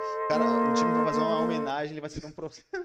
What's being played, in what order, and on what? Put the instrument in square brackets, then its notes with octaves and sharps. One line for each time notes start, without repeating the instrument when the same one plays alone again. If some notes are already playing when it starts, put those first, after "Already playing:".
Already playing: [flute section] A4 C5 D#5
[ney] A#3
A#3
A3
A#3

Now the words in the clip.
O cara, um time que vai fazer uma homenagem, ele vai ser um processo.